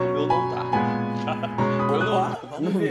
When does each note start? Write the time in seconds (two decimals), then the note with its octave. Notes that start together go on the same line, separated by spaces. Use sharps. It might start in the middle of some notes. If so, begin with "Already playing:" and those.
Already playing: B2 F#3 C#4 A#5 C#6
0.30 G#5 B5
0.72 A#2 G#3 B3 G#5 B5
1.58 B2 G#3 C#4 A#5 C#6
1.79 B5 D#6
2.00 D#6 F#6